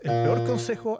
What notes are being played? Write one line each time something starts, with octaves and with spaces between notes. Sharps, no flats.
A#2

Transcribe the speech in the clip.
el peor consejo